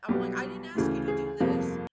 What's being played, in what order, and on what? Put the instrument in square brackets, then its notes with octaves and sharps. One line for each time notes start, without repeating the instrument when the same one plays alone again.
[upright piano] B1 B2 G3 B3 G4
D2 C#3 E3 A3
G#4
G1 F2 C3 F3 A#3